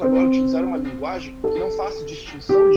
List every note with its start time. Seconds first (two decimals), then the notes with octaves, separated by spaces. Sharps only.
0.02 C4
1.44 A4
2.49 G4